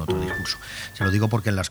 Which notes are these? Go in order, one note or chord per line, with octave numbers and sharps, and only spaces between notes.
F#2
A6
G#6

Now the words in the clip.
otro discurso. Se lo digo porque en las